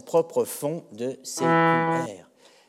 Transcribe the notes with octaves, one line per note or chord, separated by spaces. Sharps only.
E3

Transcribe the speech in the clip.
propre fond de CQR,